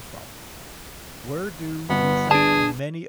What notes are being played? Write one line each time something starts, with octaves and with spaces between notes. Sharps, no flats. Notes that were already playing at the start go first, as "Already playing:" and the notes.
G1 B3
D4 G#4 A5